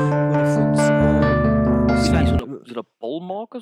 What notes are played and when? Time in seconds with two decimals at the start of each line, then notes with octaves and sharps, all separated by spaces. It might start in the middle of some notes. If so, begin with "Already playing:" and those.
Already playing: D3 C5
0.12 D4
0.34 D4
0.56 A3
0.79 D4
1.00 D2
1.22 B2 D5
1.45 A3
1.67 B2
1.89 B2 F5
2.11 E2